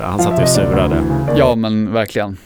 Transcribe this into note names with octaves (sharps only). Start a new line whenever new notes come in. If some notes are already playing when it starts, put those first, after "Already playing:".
F3 F5
E5
C3
D#5
D2 D5
D2
E3
C#3
D#2 D5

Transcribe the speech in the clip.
Han satt ju och surade. Ja men verkligen.